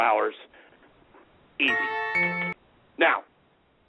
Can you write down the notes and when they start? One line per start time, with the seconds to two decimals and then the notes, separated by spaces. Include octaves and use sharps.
1.68 A4 F5 A5 C#6 A#6
2.15 F3 C#7